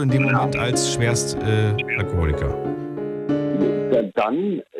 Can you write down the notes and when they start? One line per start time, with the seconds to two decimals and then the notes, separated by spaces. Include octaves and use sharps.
0.09 C#3 D4
0.41 G#3
0.73 C#3 F4
1.06 G#3
1.37 C#3 F#4
1.70 G#3
2.01 C#3 A4
2.17 B4
2.33 G#3 C#5
2.50 F#4
2.65 D3 F4
2.97 G#3
3.29 D3 D4
3.61 G#3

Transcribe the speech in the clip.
in dem Moment ja. als schwerst äh, Alkoholiker. Dann